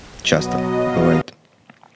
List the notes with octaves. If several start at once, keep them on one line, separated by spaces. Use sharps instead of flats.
B2 F#3 B3 D#5
D#5
F5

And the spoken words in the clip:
часто, бывает,